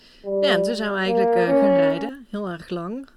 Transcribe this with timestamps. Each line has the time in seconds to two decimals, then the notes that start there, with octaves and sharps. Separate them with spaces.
0.25 G3
1.07 A#3
1.47 C#4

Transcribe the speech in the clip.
Ja, en toen zijn we eigenlijk eh, gaan rijden, heel erg lang.